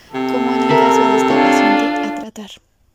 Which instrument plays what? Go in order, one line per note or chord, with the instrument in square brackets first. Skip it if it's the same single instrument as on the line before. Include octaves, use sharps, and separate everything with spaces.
[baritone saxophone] C3 [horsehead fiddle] A4
[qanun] A#4 E5 B5
[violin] D4 F4 [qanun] C#5